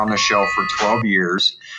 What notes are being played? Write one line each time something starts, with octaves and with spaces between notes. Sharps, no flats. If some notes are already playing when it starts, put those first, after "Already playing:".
A6
C#6
D#7
D#6
B6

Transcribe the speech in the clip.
on the shelf for 12 years.